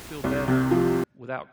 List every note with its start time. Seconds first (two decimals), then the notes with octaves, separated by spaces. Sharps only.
0.24 C2
0.48 C3
0.71 F3